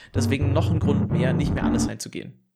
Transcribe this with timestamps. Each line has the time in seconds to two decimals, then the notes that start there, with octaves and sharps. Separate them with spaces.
0.15 G2 A#3
0.41 F#2 A#2
0.81 F#2 A#2 F3 G#3
1.10 G2 D3 F3
1.42 F1 E2 G2
1.61 E1 A3 A#3 D4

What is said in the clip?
Deswegen noch ein Grund mehr, nicht mehr anders zu gehen.